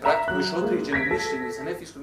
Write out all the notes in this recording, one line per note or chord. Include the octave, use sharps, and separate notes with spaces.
E5 A#5
F#3 F#6
G#3 A#3
G#6 A#6 B6 D7
A4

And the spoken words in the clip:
praktikuješ određeno mišljenje za nefijskog